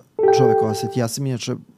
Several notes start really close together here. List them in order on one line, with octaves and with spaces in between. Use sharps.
A4 G4 G5